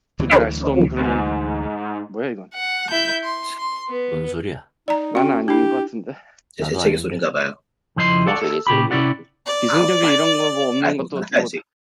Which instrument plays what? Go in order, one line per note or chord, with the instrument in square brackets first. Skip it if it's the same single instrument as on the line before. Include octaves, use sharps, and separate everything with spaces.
[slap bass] D2 E3 F#3
[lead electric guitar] D#2 G#2
[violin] F#5
E4 G6
C6
C6
B3
[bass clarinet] D#4 [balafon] D5 A#5
[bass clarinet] C#4 [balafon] F#4 G5
[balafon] D4 E4 [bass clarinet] G4
[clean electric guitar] F2 C#3 F3 E4 D#5 C6
A4 C#5 D5 F#5 A5
A4
A#2 C#3 G4 B5
C3 C#4 E4 D5 F#5
[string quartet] D5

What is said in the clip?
도저히 알 수도 없는 그런 연기. 뭐야 이건? 뭔 소리야? 나는 아닌 것 같은데. 제 책의. 소린가 봐요. 아. 저기 쓰레기. 기승전결 아, 이런 거 뭐 없는 아이고, 것도 뭐, 해야지.